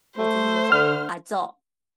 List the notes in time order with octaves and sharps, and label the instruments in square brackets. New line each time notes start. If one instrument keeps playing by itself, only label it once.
[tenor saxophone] A3 [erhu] C5
[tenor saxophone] D3 [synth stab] F6